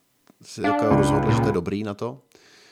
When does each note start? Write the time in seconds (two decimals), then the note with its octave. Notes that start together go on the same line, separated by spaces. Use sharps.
0.64 D4 F5
0.91 C#2
1.29 A#2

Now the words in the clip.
se jako rozhodli, že to je dobrý na to.